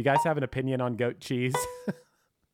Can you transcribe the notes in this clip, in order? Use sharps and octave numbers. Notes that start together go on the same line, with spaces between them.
A#5
B4